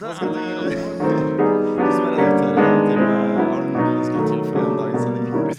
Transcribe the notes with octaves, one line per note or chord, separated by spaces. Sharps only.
F#3 A#3 D#4
F3 A3 C#4
D#3 F#3 A3 C4
G3 B3 D#4 G#4
F#3 B3 D4 G4
D3 G3 A#3 C#4
D#3 G#3 B3 D4
G#3 C4 E4
F#3 B3 E4
B2 F#3 B3 D#4
D#3 F#3 A3
C#3 F#3 A3 D4 G4
B2 G3 A#3
D#3 G3 A#3 C#4 E4